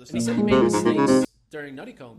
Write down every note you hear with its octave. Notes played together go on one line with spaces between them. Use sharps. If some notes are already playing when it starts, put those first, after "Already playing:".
A#2
G#3
C3
A#2 F3
G#2
A#2 D#4
C#3
C3 C4